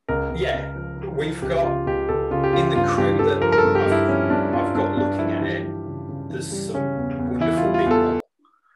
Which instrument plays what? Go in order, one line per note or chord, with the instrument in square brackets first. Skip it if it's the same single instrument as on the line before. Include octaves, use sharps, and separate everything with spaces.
[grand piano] C#2 A#4
C#2
C#2
F3
F3
F3
C#2 G4
C#3 F4
C#2 G4
C#2 A4
C#3 F4
G4
C#3 F4
G2 F4
G2 G4
G2 A4
F3 A#4
A#4
A4
G2
G4
G2
E4
F3 C#4
G2 D4
G2 F4
G2 D4
G2 D4
F3 E4
E3 G4
E3
C#3
C#3
E3
G3
C#3 C#4
E2
E2
E3 E4
F4
G3
F4
E2 A4